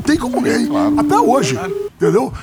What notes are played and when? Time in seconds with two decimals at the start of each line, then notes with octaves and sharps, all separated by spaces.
0.20 B3
0.33 B3
0.45 D4
1.32 G4
1.69 G#4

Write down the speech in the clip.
tem como ninguém. claro. Até hoje. Entendeu?